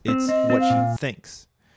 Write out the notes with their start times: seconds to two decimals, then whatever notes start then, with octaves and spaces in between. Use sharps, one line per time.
0.08 C4
0.29 C4 D#5
0.50 C4
0.60 F5
0.70 A#2